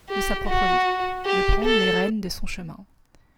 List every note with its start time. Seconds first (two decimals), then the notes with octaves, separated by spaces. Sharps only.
0.09 G4
0.48 F#4
1.26 G4
1.64 A4